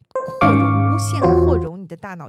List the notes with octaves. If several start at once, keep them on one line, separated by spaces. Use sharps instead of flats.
C5
G#2 D#3 C#4 F5 C#6 D6
E2 F4 F#4 C5 C#5